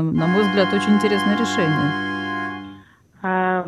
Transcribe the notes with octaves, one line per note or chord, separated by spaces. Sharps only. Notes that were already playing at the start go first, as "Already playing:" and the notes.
G2 F4 F#4 G#5 C6